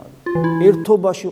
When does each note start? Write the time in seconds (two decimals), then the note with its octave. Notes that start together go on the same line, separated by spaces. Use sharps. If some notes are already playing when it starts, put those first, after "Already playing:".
0.26 F4
0.35 E3
0.44 E4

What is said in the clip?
არის. ერთობაში